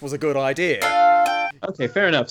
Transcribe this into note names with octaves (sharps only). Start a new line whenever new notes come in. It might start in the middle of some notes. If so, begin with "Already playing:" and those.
D4 F4 A4 F5
G5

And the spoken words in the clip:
was a good idea. Okay, fair enough.